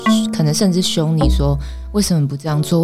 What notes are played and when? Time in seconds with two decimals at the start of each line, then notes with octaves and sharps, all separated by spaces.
0.06 A3
1.21 B1